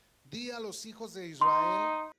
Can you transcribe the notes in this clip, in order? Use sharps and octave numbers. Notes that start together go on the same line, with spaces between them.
D#4 C6